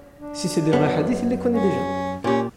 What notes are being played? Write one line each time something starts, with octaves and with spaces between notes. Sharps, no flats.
D4
F#2 B3
C#4
A#2 C#4 G4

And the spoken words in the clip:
si c'est des vrais hadiths, il les connaît déjà.